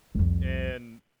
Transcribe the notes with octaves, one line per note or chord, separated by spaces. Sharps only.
C2 F2